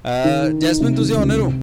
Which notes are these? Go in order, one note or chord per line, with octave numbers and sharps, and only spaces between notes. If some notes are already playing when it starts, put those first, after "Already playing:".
D#3
D#4
D#4
C3
D#3
C#2
C3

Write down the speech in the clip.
Jasmine ਤੁਸੀਂ ਆਨਰ ਹੋ?